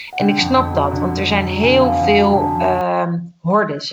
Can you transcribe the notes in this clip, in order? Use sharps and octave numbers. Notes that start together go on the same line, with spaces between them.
F#5
D3 G5
F2
F2
F#3
D3
F2
F2
F#3
D3 G#5
F2 F5
F2 F#5
F#3 G#5
D3 A5
F2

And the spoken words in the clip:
En ik snap dat, want er zijn heel veel uh, hordes.